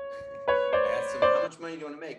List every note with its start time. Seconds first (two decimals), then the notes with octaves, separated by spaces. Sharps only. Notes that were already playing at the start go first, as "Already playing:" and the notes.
Already playing: C#5
0.48 B4 C#5
0.73 C5 D5
1.22 C5 D5